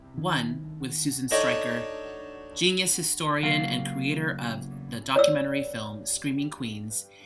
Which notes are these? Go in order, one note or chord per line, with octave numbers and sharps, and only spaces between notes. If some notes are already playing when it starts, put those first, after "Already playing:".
D#3
D4 D#4 A4 C#5 D#5 G5
C#3 F#3 A#3 F5
C#5 D5 E6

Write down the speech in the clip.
one with Susan Stryker, genius historian and creator of the documentary film Screaming Queens,